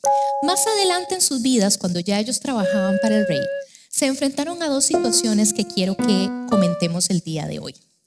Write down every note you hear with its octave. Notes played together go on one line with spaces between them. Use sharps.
C#5 G#5
C#5
F4
B3
D5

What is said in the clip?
Más adelante en sus vidas, cuando ya ellos trabajaban para el rey, se enfrentaron a dos situaciones que quiero que comentemos el día de hoy.